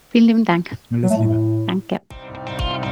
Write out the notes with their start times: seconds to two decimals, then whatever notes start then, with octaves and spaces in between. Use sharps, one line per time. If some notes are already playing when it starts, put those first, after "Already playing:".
1.03 F#3
1.10 A3
1.17 A2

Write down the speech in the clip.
Vielen lieben Dank. Alles Liebe. Danke.